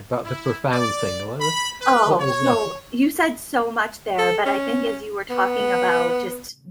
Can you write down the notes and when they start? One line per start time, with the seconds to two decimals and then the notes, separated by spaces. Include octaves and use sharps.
0.24 E4
0.72 D5
1.41 B5
1.80 B4
2.19 C#5
4.18 A4
4.46 C#4
5.30 B3